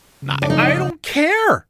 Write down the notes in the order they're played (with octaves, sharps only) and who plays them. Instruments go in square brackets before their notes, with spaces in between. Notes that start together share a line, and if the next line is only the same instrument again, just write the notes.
[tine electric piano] C#3
[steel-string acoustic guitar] D4
[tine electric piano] F#3 [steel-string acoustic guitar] D#4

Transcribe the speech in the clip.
Nej. I don't care.